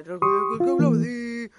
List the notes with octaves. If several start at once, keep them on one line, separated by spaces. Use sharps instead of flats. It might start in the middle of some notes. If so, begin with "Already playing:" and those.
G4 C6 C#6 D#6
F4
E3 A#3